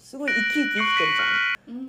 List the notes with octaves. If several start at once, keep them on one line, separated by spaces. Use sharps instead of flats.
F#6 A#6 D7 F#7
C#6 F#6 C7 C#7 F#7
B6 D#7 F#7
F6